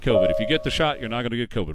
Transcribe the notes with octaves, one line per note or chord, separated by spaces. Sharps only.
C#5 D#5